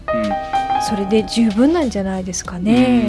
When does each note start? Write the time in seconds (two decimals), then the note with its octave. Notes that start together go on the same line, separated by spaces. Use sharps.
0.08 D#5
0.31 G5
0.53 G5
0.70 G5
0.75 G#5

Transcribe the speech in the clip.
それで十分なんじゃないですかうね。